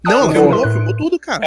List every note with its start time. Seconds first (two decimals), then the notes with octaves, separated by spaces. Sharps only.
0.05 A#4 D5 G5 A5 D#6 F#6
0.35 F#3 E4 A4 B4
0.50 A#4 B4 E5 C6
0.63 A2 F#6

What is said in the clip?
Não, ela filmou, filmou tudo, cara.